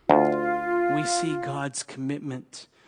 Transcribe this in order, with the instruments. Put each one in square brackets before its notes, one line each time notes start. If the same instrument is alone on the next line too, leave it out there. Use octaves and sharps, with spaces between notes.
[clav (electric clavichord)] D2 [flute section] F4